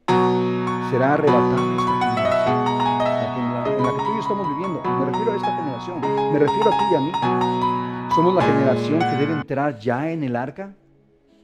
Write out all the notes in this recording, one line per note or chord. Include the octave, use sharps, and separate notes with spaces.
B2 F#3 A#5
C#6
B2 F#3 B5
C#6
C#6
B5
F#5
E5
D#5
E5
B2 G#3 F#5
A#5
A#5
G#5
D#5
E5
C#3 G#3 D#5
B5
C#6
A#5
B5
B5
B5
C#6
B2 F#3 B5
A#5
G#5
C#3 G#3 A#5
G#5
A#5
A#5
G#5
A#5
A#5
B2 F#3 G#5
A#5
B5
B5
A#2 G#3 G#5
F#5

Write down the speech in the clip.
¿Será arrebatada esta generación? La que en, la, en la que tú y yo estamos viviendo. Me refiero a esta generación. Me refiero a ti y a mí. ¿Somos la generación que debe entrar ya en el arca?